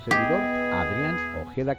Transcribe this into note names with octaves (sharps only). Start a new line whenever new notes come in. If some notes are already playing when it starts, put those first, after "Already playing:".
B3 G4 G#4 D#5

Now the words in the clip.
servidor, Adrián Ojeda